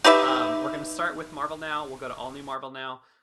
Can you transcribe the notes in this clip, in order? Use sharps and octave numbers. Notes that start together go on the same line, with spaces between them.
D#4 G4 B4 E5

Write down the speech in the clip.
um, we're going to start with Marvel Now. We'll go to all new Marvel Now,